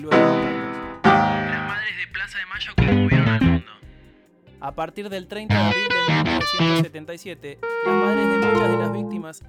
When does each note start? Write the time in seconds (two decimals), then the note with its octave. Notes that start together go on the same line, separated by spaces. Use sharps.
0.11 C3 E3 G#3 B3
1.04 D#2 G#2 G4 D6
2.78 A#1 C#3
2.91 G2 B3
3.11 C3 D#3 F#3 G#3
3.26 A2
3.41 E2 E3 C4
5.50 G#2
5.71 B4
5.91 B4
6.08 D#2
6.25 E2
6.41 D5
6.59 E3
7.63 A#4
7.86 G#3 F#4
8.14 C#4
8.42 G#2 F4 A4
8.55 A#2 F4